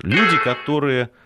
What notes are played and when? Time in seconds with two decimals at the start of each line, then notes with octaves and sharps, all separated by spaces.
0.12 C5
0.14 F#4
0.17 G#4
0.19 A3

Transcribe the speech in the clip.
Люди, которые